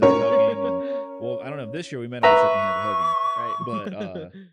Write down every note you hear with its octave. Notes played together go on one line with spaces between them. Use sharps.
C#4 A#4 C#5
B4 E5 A#5 C#6